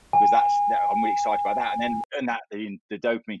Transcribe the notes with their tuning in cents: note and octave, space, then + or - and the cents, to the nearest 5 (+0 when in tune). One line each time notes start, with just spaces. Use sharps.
G#5 -25